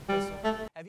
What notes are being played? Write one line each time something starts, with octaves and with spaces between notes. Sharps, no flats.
G3
A3